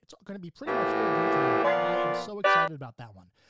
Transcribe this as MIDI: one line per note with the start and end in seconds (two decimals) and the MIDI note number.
0.67 1.64 45
0.67 1.64 52
0.67 1.64 57
0.67 1.64 58
0.67 1.64 66
0.67 1.64 67
1.65 2.22 46
1.65 2.22 53
1.65 2.22 59
1.65 2.22 65
1.65 2.22 74
2.45 2.64 67
2.45 2.64 71
2.45 2.64 74